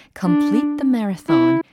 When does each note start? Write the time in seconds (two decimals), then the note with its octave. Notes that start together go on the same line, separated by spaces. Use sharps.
0.25 D4
1.29 E4